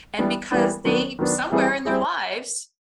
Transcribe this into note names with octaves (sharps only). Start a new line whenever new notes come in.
E3 G3 B3 D4
E3 G3 B3 D4
D#3 F#3 B3 D4
D#3 F#3 B3 D4
E3 G3 C4 E4 G#4
G3 C4 E4 G#4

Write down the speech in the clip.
And because they, somewhere in their lives,